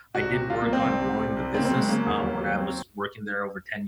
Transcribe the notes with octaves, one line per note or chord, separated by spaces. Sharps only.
C2 F#4
C3
C2 F4
A#3
F#3
C4
C2
C3
C2
C2
C#3 C4
A#3
C4
F#3
G#3
C#3 A#3
D#2
F#3
F#3
C4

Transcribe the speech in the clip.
I did work on growing the business uh, when I was working there over 10